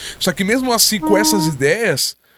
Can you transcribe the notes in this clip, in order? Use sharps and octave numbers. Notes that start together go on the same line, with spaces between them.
D#4